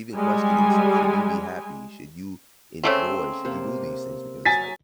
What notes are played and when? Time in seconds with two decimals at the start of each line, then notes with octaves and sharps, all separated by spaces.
0.15 G3 G#3 G#5
2.84 C#3 A3 C4 C#4 A4 D5
3.45 C3 A#3
4.45 F#3 G#5 A#5 A6 B6